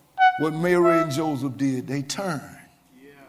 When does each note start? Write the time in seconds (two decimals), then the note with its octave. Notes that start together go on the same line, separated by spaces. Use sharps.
0.20 F#5
0.84 E5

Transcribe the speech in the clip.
what Mary and Joseph did. They turned